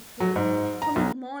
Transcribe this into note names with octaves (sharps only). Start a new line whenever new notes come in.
F#3
G#2
A#5
B1